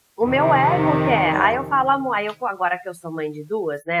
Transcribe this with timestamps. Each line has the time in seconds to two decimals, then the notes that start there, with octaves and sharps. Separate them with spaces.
0.22 F2 C3 D#3